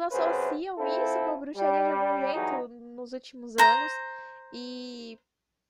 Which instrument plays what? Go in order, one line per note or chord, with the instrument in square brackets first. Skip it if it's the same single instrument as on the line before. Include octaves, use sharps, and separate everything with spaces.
[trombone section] F#2 C3 G#4 B4 C5
C4 E4 F4 A4
G3
E2 F#3 G3 D#4 G#4
[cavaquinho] C5 A#5